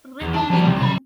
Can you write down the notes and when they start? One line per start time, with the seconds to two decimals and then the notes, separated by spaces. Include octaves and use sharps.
0.21 E2
0.34 D4 A5
0.50 F3 G3
0.67 C2
0.82 F#3 B5